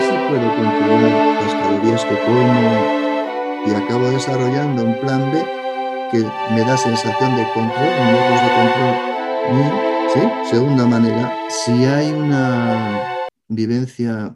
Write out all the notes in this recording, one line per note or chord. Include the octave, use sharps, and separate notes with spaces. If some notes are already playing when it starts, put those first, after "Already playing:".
Already playing: C4 G4 B4 E5
A3 D4 A4
A3 D4 A4 C5 E5
D4 F#4 B4 F#5
C4 G4 C5 G5
G4 D5 A5
B3 F#4 C5 F#5 A5
C4 E4 A4
E4 A4 E5
F#4 C5 F#5 A5